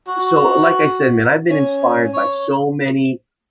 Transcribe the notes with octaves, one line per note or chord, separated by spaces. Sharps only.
F#4
C#4
C#5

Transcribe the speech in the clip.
so, like I said, man, I've been inspired by so many